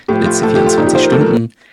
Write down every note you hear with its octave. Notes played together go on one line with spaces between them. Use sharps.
A2 F3 G4
F4
A2 F3 A4
G4
F4
A#2 F3 D#4
G4
C5
A#4
A2 F3 A4
A#4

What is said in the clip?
letzte 24 Stunden.